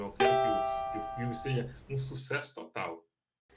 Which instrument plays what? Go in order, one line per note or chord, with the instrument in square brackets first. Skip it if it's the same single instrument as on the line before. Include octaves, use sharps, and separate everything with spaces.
[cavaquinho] G4 E5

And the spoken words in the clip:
Eu quero que o, que o filme seja um sucesso total.